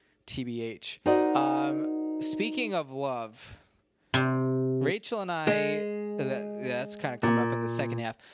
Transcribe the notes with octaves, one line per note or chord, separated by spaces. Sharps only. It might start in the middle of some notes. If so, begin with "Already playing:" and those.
D#4 F#4 A#4 C5 D5 D#5
C3
G#3
A#2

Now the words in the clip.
TBH. Um, speaking of love, Rachel and I. That, that's kind of coming up in the second half.